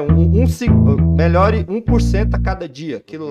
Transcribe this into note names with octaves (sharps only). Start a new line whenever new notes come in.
E2
E2 A2
E2
A#1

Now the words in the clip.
Um, um, se- melhore 1% a cada dia, aquilo Uhum.